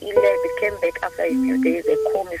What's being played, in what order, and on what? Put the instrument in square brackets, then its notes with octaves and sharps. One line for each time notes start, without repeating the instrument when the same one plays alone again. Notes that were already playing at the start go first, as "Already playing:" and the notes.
[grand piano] B4
[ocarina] C4
A4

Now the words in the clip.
e-lab it came back after a few days they call me